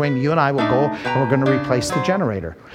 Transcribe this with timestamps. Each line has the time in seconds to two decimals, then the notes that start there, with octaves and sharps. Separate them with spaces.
0.04 B4
0.58 A3 D4 D#4
1.05 B2 B4 G5 A#5
1.46 C#3 D4
1.89 F#3 C5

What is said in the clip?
Wayne, you and I will go and we're going to replace the generator.